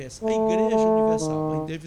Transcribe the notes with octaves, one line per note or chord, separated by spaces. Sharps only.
A3
A3
D#3